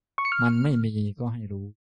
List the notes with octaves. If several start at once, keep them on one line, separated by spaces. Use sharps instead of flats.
C#6
C#7
F6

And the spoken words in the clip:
มันไม่มีก็ให้รู้